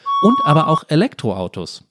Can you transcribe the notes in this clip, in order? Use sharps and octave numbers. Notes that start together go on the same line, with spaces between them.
C#6